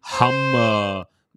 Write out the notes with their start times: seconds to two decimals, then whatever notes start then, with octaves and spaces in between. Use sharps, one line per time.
0.13 C5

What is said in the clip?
हम uh,